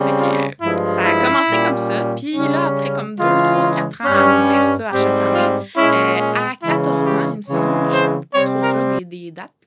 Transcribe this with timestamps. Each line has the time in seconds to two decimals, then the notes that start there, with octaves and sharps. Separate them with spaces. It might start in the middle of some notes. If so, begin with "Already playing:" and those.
Already playing: C#3 G3 C4
0.18 F4
0.61 G2 F3 G#3 E4
1.04 E4
1.48 A#2 G3 C#4
2.33 C#3 G3 C#4
3.19 C#3 E3 G#3 F4
4.05 G2 G3 C#4
4.91 G#2 G3 C4 G4
5.34 F4
5.77 A#2 G#3 C#4 E4
6.19 C#4
6.62 C#3 E3 G#3 C#4 E4
7.06 G4
7.48 C#3 E3 G#3 C4 C#5
7.92 C5
8.34 C3 G3 C4 C#5
8.62 A#4